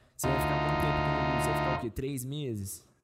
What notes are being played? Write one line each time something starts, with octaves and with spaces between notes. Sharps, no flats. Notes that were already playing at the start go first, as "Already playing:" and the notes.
D2 D#4 F4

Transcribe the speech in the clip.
Você vai ficar quanto tempo aqui no clube? Você vai ficar o quê? Três meses?